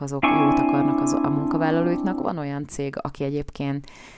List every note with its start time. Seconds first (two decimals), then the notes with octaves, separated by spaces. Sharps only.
0.23 C4 D4 E4 G#5 C#6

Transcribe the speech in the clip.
azok jót akarnak az, a munkavállalóiknak. Van olyan cég, aki egyébként